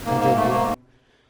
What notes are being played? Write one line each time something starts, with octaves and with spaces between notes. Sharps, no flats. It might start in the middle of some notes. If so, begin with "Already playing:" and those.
G#2 A#3
A#3
G#2 A3
A#3